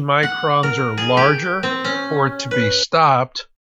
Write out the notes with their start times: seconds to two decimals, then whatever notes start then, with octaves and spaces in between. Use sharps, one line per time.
0.23 F#5
0.63 A#4
0.98 G#4
1.17 G4
1.63 C4
1.84 C#4
2.51 B4